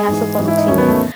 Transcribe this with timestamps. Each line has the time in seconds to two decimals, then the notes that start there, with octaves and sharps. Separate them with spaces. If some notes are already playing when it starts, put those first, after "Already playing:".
Already playing: G#4
0.08 G#2 E3
0.38 G#2 E3
0.48 E4
0.57 D#4
0.68 D#2 D#3 F#3 C#4
0.78 B3
0.88 A3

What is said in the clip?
hasil produksinya.